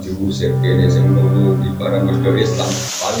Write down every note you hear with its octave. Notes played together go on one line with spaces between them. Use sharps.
C3 G3
F#2 B2 G3 C#4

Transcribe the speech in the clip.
diusir kene sing nulu di barang wis Islam paling